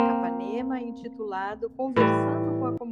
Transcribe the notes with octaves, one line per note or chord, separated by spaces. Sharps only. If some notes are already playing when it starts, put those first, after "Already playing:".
Already playing: A#3 C4
A2 E3 G3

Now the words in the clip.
Capanema intitulado Conversando, com a